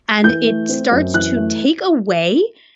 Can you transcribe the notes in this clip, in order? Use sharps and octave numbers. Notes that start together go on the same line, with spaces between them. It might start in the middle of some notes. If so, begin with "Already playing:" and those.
E3 G6
A3
C4
F#2
E3 F#6
A3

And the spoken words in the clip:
And it starts to take away